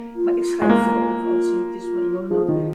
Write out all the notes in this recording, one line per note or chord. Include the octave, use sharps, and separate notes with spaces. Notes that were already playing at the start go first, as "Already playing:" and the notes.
Already playing: A#3
F4
G#3
A#3
F4
F4
F3 G#4
D#3 F4